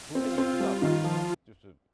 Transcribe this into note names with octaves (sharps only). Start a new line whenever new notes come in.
C4 F4
C4
G3
D#3
F3